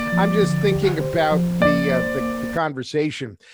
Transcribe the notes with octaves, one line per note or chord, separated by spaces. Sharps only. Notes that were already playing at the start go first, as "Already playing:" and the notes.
Already playing: A#3 D5
F3
D3
G4
C5
F3
A#3 D5
C5
A#3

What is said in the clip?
I'm just thinking about the uh, the the conversation